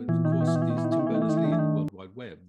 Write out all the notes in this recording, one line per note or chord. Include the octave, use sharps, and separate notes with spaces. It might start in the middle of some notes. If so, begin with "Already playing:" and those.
Already playing: B3
A#2 E3
D#3
E3
D#3 B3
E3
D#3
E3
D#3
E3 E4
D#3
E3
D#3
E3
D#3 A3
E3
D#3
E3
D#3 D4
E3
D#3